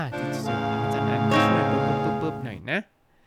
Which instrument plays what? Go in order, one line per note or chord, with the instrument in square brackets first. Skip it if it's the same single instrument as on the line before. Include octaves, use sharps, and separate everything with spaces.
[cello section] A2 C#3 [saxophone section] F3 D4
[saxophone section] E2 F5 [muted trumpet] G#4
[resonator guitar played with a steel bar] C4 D#4 C#5